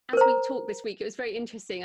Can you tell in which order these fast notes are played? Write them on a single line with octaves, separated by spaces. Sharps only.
A#4 C5 A#5